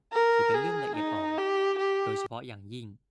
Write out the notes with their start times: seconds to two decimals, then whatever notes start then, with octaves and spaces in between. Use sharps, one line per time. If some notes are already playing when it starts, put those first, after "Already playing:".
0.13 A#4
0.54 G#4
0.96 D#4
1.38 G4
1.78 G4